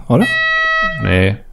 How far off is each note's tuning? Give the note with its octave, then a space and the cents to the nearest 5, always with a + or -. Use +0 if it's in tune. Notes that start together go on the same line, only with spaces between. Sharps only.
E5 -40